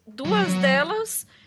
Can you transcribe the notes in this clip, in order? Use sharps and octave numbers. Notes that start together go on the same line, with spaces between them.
F#3
F#3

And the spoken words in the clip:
Duas delas